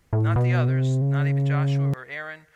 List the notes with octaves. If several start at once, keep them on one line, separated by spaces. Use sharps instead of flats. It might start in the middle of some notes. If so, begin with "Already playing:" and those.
A2
B2
C3
C#3